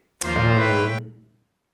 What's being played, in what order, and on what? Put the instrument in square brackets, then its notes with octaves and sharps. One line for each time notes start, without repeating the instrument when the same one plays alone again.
[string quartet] D#2 F3 [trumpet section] A#3 F4 C5
[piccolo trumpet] B4 [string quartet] C#5 E5 G5